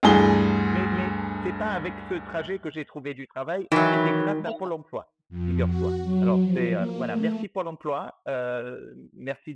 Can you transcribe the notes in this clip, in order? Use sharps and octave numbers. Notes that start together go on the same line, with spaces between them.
D2 G2 E3 G#4 G7
D#3 E3 F#3
F2
F#4
F#3
F3
A#3
A3